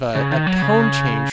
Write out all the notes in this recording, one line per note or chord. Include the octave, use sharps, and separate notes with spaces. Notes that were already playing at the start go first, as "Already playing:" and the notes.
C#3
D#3
F#3
C#3